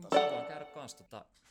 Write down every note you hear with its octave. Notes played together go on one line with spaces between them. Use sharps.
A4 D5 F#5